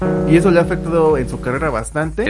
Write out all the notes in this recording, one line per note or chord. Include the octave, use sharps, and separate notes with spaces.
D#3 F#3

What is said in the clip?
y eso le ha afectado en su carrera bastante.